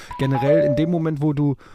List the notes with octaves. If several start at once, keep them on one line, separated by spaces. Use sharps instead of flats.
B5
B5
G#5
D5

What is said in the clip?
generell in dem Moment, wo du